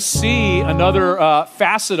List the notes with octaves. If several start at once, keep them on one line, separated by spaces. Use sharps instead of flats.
E2 C#3 C#4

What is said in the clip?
see another uh, facet